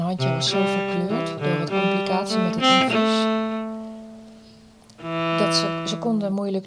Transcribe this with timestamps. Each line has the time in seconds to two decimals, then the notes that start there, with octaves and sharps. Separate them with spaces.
0.19 C3
0.49 G3
1.10 E3
1.40 D3
1.70 G3
2.30 A3
2.60 C4
2.90 A3
5.02 E3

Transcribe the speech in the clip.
handje was zo verkleurd door het complicatie met het infuus. Dat ze, ze konden moeilijk